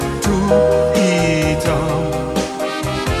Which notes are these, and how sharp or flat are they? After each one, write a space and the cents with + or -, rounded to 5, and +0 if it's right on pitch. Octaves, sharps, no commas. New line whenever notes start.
B4 +0 D#5 -15